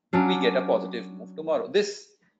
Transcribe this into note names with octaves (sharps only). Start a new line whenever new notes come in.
F#3 C#4 D4 F5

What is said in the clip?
We get a positive move tomorrow. This